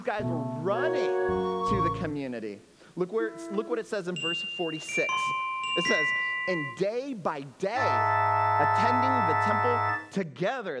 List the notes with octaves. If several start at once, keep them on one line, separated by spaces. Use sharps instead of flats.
B2 A3
A#3 F#4 C#5
F#2 C#6
A1 C#3
E4
F7
D7
C6
F7
B6
G#2 E5 A5 A6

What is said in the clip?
guys were running to the community. Look, where look what it says in verse 46. It says, And day by day, attending the temple together,